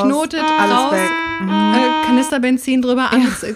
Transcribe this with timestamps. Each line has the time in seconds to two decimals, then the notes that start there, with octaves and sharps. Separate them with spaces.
0.39 D#4
0.94 E4
1.50 D#4